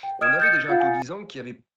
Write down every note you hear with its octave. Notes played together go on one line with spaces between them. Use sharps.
G5
D#5 D#6 F6 G#6 D7 E7
G6 A6 C#7
A6
F4 F5 F#5
G#5